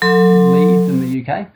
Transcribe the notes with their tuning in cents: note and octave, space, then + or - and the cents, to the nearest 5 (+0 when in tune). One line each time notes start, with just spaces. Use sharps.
F#3 -25 A4 +30 C6 +0